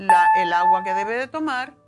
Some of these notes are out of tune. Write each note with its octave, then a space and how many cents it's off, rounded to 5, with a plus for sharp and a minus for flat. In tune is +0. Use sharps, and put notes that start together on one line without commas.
A5 -10